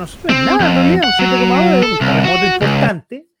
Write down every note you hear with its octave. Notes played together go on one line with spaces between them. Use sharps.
C4
F2
F#5
F#3
A4
C2
F#4
C#2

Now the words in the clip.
nosotros es nada en realidad, un 7,2 es un terremoto importante,